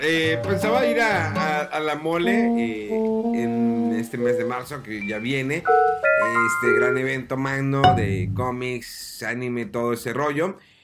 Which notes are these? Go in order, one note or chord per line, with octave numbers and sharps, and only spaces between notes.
A#2
E2 G#2 G3
D2 G3 D4
D4
G#2 D#3
F3 C#5
A#3
A3
A#3
B4
D7
A4 A#4 F#5 E6 F#6
C#5 D#5 F6 A6 B6 D#7
C6 A#6
C6 D#6 F6 C7
F#4 G#4 F6 D7
G#1 F#2 F#5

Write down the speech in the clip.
Eh, pensaba ir a, a- a la mole eh, en este mes de marzo, que ya viene. Este gran evento magno de cómics, anime, todo ese rollo.